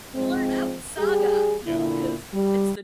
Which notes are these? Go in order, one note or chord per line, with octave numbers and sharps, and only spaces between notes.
G#2 F3 G#3 C4
G3 G4 G#4
A#2 D3 E4
G3